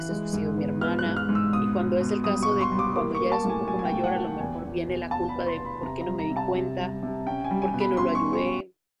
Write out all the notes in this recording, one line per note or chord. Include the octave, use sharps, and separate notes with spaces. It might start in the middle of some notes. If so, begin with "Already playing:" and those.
Already playing: E3 F#6
G#3
G#2
B3
B3 F6
F#6
G#2
F6
G#2
E6
B2 D#6
B2
B2
G3 D#6
C#6
B2
C6
G3
D6
A#3 D6
C#6
A#3
A5
A2 G#5
F#3 G#5
G#5
G5
A2
F#5
A#3
G5
E2 G#5
E2
B2
B2 A5
B5
B3
C6
B3
B5
C3 A#5
A#5
G3
A#5
C3
A5
C3
G3
C3
C#4 G5
G#5
G3
G#5
B2
B5
C#4 C6
C#6
C#4
C#6